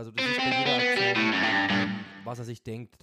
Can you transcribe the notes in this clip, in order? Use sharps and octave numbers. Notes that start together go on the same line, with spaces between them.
C4
B3
C4
C4
B3
B3
G3
A2
F#2
A2
G2
G2